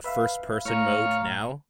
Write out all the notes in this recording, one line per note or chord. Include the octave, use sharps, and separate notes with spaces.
B4 E5 F5
A2 C#5 F5 A#5